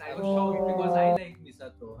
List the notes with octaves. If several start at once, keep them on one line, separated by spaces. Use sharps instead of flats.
G3
F#3
F3